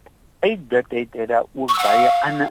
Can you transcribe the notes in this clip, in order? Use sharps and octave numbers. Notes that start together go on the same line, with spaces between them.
C#6
E6
F#5
F5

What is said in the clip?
uit dit het, het daar ook baie ander